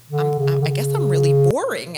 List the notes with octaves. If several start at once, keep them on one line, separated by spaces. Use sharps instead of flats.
D3
C#3
D3
C#3